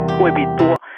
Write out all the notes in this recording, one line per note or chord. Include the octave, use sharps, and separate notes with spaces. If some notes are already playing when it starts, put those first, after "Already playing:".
Already playing: E2 C3 G3 A#4
G4
C3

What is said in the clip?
未必多，